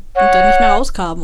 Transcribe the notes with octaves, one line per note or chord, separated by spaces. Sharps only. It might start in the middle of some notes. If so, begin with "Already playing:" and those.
C#5 F#5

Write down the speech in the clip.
dann nicht mehr rauskamen.